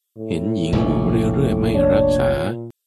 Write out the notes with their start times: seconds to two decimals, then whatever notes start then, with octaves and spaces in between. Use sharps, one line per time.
0.17 A2
0.73 F1 A#1
1.74 D4 C#5
2.28 A#2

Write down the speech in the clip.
เห็นหญิงอยู่เรื่อยๆไม่รักษา